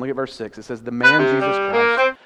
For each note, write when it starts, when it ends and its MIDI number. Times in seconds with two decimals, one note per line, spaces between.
1.03 1.18 71
1.19 1.37 48
1.39 1.68 55
1.73 1.95 58
1.97 2.07 60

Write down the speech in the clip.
Look at verse 6. It says, The man Jesus Christ